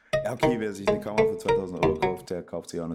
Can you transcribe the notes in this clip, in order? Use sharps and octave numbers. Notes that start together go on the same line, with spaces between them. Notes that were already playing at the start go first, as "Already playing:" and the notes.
D#5
D#3
G#3
A3
A#4
D#2
F#3